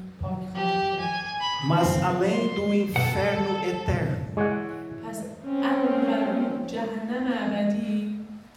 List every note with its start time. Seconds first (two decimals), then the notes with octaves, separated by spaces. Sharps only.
0.55 G4
0.99 G#5
1.40 B5
1.76 C4
2.28 C6
2.96 B2 A4 F#5
4.37 E3 G#3 C#5 F#5
5.45 C4 C#4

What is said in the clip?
پاک خواهد کرد Mas além do inferno eterno, پس علاوه بر اون جهنم ابدی